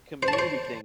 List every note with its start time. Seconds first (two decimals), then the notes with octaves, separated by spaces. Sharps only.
0.23 C5
0.28 A5
0.33 C#5
0.39 C5